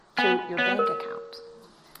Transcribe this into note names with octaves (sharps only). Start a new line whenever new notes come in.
B3 G#5
F4
B3 C#5
A#4